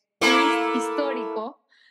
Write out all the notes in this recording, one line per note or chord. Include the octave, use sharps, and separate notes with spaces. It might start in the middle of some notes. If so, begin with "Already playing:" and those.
A3 A#3 E4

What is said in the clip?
twist histórico,